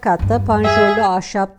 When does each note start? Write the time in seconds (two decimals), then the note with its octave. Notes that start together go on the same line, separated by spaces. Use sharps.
0.19 E2 G2
0.64 G#4 E5